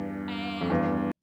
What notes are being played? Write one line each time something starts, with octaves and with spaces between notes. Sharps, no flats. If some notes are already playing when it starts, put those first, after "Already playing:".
Already playing: E2 G2
F2
E2 G2